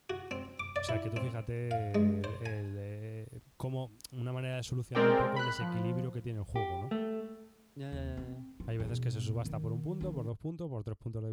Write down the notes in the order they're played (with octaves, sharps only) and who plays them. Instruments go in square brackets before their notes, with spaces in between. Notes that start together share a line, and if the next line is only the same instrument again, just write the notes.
[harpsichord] F#4
C4
D6
D5
E4
C4
F5
G#3
C5
G#5
[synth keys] G#3 C4 A#4 D5 G5
B5 F#6
F3
[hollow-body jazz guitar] G4
A3
[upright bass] D#2
C4
F4
E2 B2
D#3
D#3 D4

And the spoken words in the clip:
O sea que tú fíjate el, el, eh, como una manera de solucionar un poco el desequilibrio que tiene el juego, ¿no? Ya, ya, ya, ya. Hay veces que se subasta por un punto, por dos puntos, por tres puntos de